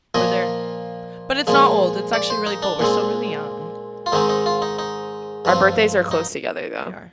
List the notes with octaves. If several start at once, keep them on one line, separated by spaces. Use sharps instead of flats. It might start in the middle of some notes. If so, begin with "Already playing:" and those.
A#2 F3 A#3 D#5
A#2 F3 G#3
D5
C5
D#4
D4
A#2 G#3 C4
F4
G#2 D#3 G#3 C4 D#4
D#4
F4
D#4
D#4
G2 F3 C4
D#4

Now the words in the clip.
We're there. But it's not old. It's actually really cool. We're still really young. Our birthdays are close together though,